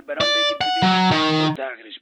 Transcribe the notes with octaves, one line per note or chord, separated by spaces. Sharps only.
D5
F#5
F#3
D#3